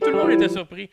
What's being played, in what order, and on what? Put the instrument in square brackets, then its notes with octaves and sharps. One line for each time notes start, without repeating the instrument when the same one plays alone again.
[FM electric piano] G3 [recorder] A4
[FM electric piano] G3
[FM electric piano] F3 [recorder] E4